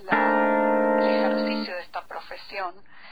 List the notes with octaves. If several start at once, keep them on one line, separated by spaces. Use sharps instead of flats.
A3 A#3 D4 D#4 A#4 C5